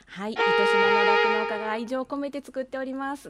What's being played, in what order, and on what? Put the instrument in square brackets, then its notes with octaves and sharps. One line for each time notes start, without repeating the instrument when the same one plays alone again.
[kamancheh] G#4 A#4